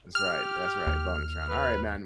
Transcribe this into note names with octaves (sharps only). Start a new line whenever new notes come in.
G4 F6
D#2
B4